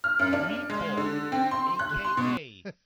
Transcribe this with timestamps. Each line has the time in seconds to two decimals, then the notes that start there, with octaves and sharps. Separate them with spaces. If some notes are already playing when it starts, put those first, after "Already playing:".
0.04 F6
0.19 F#2
0.33 D4
0.70 G#3
0.97 D3
1.32 C4
1.51 C6
1.79 F#6
2.05 C6
2.17 B2